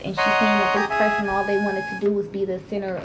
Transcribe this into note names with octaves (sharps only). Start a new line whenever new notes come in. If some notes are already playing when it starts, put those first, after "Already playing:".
C#5 D#5 F#5 A#5 C6
G4 G#5 A#5 D#6
G#4 E5 G#5
G#5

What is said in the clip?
And she's saying that this person, all they wanted to do was be the center